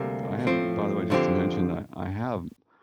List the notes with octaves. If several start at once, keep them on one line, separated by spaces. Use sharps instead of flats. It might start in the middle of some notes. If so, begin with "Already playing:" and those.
Already playing: D2 C3 G3 A#3
A2 F3 C4
F2 D3 F3 C4 G4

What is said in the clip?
I have, by the way, just to mention that I have